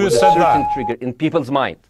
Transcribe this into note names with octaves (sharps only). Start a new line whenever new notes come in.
A#4
D5
G#5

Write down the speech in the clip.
with has a said certain that? trigger in people's mind.